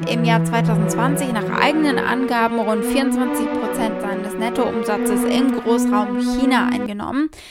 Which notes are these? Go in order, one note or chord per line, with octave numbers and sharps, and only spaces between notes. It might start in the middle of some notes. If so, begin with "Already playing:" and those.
Already playing: E3
F#3
A#3
A#3
B3
D4
F#3
A#3
B3
B3
B3
B3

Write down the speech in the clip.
im Jahr 2020 nach eigenen Angaben rund 24 Prozent seines Nettoumsatzes im Großraum China eingenommen.